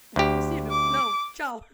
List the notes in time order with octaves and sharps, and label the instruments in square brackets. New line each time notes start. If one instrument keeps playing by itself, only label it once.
[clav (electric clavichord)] D2 G4
[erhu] D6